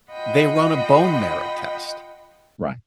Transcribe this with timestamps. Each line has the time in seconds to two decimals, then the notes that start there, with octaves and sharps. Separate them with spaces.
0.12 F4 D#5 F#5 G5 B5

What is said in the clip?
they run a bone marrow test. Right.